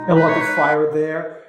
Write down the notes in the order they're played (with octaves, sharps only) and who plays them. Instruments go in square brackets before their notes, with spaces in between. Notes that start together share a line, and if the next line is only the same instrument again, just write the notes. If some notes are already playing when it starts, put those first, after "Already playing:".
Already playing: [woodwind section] B2 G#3 D#4
[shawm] B4
C#5
B4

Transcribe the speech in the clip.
a lot of fire there.